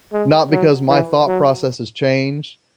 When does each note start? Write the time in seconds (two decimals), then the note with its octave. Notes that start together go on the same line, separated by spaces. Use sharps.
0.12 G#3
0.51 F#3
0.89 E3
1.27 F#3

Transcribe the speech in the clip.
not because my thought process has changed